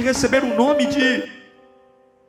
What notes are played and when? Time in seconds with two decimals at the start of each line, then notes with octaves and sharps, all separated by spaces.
0.15 C#4
0.33 D5
0.50 D5
0.67 D5
0.85 C#4
1.01 B4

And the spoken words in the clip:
receber o nome de